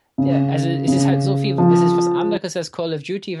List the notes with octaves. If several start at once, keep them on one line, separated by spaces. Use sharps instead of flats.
C#3
C#3
F3